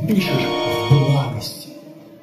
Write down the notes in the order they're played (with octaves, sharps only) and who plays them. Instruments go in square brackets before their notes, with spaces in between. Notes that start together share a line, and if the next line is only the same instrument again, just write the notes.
[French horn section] D3 F4 [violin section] A#4 D#5 C#6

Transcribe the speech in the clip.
пишешь в благости.